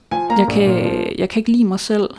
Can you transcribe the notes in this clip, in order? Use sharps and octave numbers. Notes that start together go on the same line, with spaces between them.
F3 G#5
A#3 A#5
A#1
A#2
F3